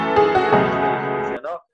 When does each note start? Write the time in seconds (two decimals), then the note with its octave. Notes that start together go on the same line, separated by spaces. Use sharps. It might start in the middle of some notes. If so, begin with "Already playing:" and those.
Already playing: F#2 E3 A3 A4
0.16 G#4
0.35 F#4
0.52 C#2 B2 F#3 A3 G#4